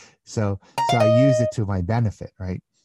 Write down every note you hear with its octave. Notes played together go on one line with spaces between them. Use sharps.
A#5
F5
D#5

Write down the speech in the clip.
So, so I used it to my benefit, right?